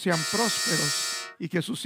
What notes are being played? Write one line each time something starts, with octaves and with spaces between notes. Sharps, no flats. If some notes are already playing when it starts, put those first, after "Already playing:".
F4 F#4 A#4 D#5 E5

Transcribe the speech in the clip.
sean prósperos y que sus